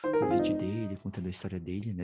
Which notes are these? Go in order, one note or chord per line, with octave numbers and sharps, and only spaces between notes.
D#3 C5
A#4
C4 G#4
F4
F1 D#4